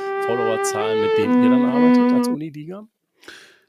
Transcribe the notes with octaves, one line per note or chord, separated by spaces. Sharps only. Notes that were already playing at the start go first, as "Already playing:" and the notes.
Already playing: G4
A4
B3
B3